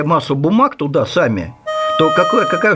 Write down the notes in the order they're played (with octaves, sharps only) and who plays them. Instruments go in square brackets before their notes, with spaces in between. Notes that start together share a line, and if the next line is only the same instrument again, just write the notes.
[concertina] D#5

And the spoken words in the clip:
массу бумаг туда сами, то какое, какое